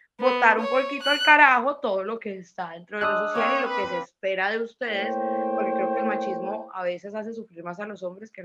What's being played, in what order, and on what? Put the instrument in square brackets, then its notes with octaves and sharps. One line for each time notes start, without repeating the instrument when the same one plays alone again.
[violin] B3
C#5
F#6
[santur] G#3 D4 [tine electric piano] D#6 E6 F#6
[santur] A#3 C4 F5 [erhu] C#5
[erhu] B4
[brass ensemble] A3 A#3 E4 C5 C#5 G5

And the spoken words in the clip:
votar un poquito al carajo todo lo que está dentro de lo social y lo que se espera de ustedes, porque creo que el machismo a veces hace sufrir más a los hombres que a